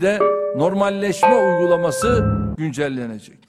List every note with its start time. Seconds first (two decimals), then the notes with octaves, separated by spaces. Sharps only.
0.20 G#4 D5
1.23 C5 A5
2.02 A1 D2 G#2 E6